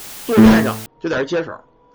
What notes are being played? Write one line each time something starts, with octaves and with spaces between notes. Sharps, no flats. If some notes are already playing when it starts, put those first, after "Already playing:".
A2